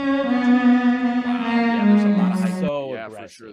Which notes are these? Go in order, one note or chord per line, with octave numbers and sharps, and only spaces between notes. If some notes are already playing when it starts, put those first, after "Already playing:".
Already playing: C#4
B3
B3
A#3
G#3
F#3